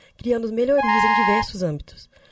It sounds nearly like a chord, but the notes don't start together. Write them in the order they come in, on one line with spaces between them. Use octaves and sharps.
G#5 C6 A#5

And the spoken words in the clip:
criando melhorias em diversos âmbitos.